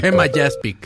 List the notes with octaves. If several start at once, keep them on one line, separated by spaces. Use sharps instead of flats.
C5
A#4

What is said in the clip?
Chema Jaspic.